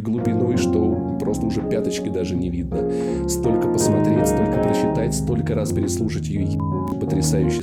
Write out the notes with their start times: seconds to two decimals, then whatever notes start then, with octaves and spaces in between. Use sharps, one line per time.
0.17 G#2 F3 A#3
0.53 F2 C3 F#3 C4 F4
0.89 F#3 A#3 C#4
1.25 C#2 C#3 F3 C4 D#4
1.62 F#3 C#4 G#4 D#5
1.98 F#3 A#3 C#4
2.35 C2 C3 F3
2.72 F3 A#3 C#4 G#4
3.07 C#2 C#3 F3
3.44 C3 F3 A#3 D#4
3.80 G#2 D#3 G#3 D#4 F#4
4.16 C#2 C#3 F#3 A#3 D#4
4.53 F#3 C4 D#4 G#4
4.89 C2 C3 D#3 G#3
5.25 F2 D#3 A#3
5.62 F#2 F3 G#3 C4 F4
5.99 D#2 D#3 A#3
6.35 F#2 D#3 G#3 C#4
6.71 C3 F#3 A#3 C#4 F#4
7.07 D#2 D#3 A#3 C#4
7.43 A#3 F4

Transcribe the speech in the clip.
глубиной, что просто уже пяточки даже не видно. Столько посмотреть, столько прочитать, столько раз переслушать ее потрясающий